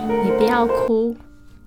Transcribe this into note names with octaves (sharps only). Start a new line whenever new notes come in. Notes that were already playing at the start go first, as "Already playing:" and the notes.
Already playing: D3 A3 F#5
A#4
C5
A#4
C5